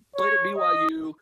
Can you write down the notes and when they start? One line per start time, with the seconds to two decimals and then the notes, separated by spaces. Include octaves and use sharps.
0.15 C#5
0.56 D#5